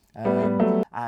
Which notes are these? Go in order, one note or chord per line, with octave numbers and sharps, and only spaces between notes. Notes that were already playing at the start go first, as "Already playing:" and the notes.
G3 B3
G3 B3
F#3 A3